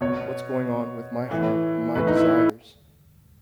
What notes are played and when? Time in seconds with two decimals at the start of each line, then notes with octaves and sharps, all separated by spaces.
0.01 B2 C#5
0.66 B2
1.31 A2 E3
1.95 A2 E3 B4
2.07 D#4
2.16 E4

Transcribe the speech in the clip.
what's going on with my heart and my desires.